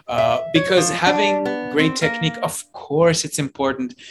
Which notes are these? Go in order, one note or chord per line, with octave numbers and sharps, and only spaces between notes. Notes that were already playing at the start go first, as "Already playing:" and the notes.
E5
C#5
F3
D4
B3
C4
A#3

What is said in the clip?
Uh, because having great technique, of course, it's important,